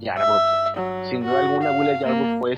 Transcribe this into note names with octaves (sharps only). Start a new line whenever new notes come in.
E5
F#3
F#4
F5
A#3